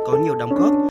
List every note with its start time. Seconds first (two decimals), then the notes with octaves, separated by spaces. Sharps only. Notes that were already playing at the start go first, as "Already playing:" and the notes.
Already playing: A4 D#5
0.12 A4
0.50 C#4
0.56 D4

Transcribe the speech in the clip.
có nhiều đóng góp.